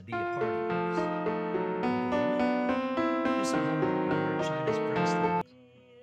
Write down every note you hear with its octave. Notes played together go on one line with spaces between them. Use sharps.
F4
A3
F3
D#4
A3
F#3
B3
D4
B3
C4
E4
C4
D#3
F#3
D#3
D#4
A3
F3
A4